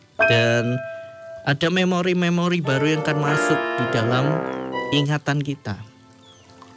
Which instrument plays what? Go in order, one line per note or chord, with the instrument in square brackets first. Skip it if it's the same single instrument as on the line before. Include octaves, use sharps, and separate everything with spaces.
[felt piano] E5 G6 D#7
[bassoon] G#3 [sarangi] A4
[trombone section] G2 F#3 D4 [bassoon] A#3
[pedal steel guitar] E4 G#4 A#4 [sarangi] F4
[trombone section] C2 C4
[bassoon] B2 [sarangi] B5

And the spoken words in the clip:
dan ada memori-memori baru yang akan masuk di dalam ingatan kita.